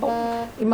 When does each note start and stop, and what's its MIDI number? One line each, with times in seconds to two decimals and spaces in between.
0.06 0.44 58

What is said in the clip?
בו, עם